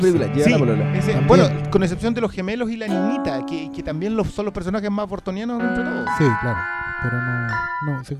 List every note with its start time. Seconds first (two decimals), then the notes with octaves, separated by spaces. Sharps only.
0.12 A2 D3 G3
2.88 C#4 E4 F#5 B5
5.59 F#3 B3 F#6
6.07 A3 G#5 B5
6.54 F4
7.49 B5 F6 A6